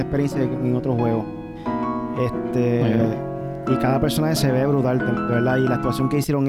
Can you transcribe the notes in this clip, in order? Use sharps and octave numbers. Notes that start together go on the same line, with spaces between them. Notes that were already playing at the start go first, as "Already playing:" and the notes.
Already playing: E2 C#3 F#3 F#5
D#3 F#3 C#4
G#2 E3 B3 G#5
B2 A#3 D#4 B5
C#6
C#6
A#2 F#3 B3 E4
C#3 F#3 C#4 E4
A#2 A#3 C#4 E4 E6
C#3 G#3 D#4
G#2 E3 G#3 B3 D#4 F#6
E6
F#6
F#6
C#3 E3 G#3 E6
C#6
C#6